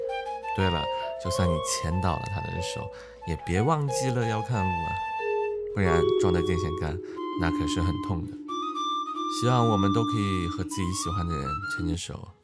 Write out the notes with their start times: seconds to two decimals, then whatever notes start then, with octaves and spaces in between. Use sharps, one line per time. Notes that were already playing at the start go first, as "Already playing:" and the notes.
Already playing: A#4 C5
0.09 G5
0.25 G#5
0.43 A5
0.58 A#5
0.81 C5 D5
1.02 D5 E5
1.25 C5 C6
1.33 C#5 C#6
1.40 A#4 C5
1.46 C6
1.56 C#6
1.67 C6
1.91 A5
2.56 B4 C#5
3.21 A5
3.39 G#5
3.55 F#5
3.88 A#4 C5 G#5
4.21 G#5
4.53 A5
5.19 G#4 A#4
5.80 G4
5.85 F#4 G#4 C#6
6.02 E4 F#4
6.18 D#4 F4
7.08 E4
7.17 D#4 F4 C6
7.33 D4 E4
7.50 D4
7.67 D#4
8.49 D#4 F4 D6
8.62 D#6
8.74 D6
9.06 D#6
9.15 D#4 F4 D6
9.36 D#4
9.59 D4
9.81 D4
10.46 D#4
10.71 B5
10.81 C6
10.92 C#6
11.02 D6
11.12 D#6
11.29 D#6
11.45 E6
11.62 F6
11.78 D4 E4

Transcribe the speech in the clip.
对了，就算你牵到了他的手，也别忘记了要看路啊，不然撞到电线杆，那可是很痛的。希望我们都可以和自己喜欢的人牵着手